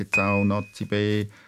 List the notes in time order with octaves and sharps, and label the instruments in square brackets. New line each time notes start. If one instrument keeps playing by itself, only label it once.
[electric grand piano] D#7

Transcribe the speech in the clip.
jetzt auch Nazi B